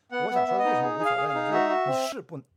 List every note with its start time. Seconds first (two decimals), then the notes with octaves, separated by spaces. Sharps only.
0.12 B3 F#5
0.30 B3
0.36 E5
0.48 B3
0.59 D#5
0.64 D#4
0.83 G#4
0.99 G#4
1.05 F5
1.17 G#4
1.29 F5
1.35 D#4
1.52 F#4 E5
1.69 F#4
1.87 C4